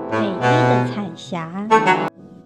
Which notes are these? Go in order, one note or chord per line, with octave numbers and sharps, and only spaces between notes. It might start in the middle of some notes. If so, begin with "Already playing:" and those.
Already playing: E2 C3 E3 A3 E4
A2
B2
G1 G2 E3 A3
F#3